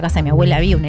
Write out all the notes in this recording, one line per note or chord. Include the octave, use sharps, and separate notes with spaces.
D#2
C#3
F1
C#2